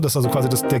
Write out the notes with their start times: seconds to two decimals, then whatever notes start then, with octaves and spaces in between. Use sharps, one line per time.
0.23 D#3 A3 C4
0.63 C3 C4 D#4 A#4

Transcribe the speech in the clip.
Das ist also quasi das, der